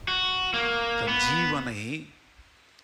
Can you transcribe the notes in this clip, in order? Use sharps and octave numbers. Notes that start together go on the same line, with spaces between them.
F#4
A#3
B3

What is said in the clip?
தன் ஜீவனை